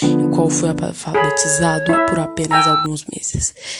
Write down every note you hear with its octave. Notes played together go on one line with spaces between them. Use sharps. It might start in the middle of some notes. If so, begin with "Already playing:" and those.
D3 F3 B3
G#4 A4 C#5 B5
E4 E5
G5 G#5 A#5 E6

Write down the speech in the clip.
em qual foi alfabetizado por apenas alguns meses.